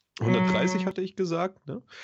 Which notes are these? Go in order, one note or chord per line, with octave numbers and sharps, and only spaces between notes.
F#3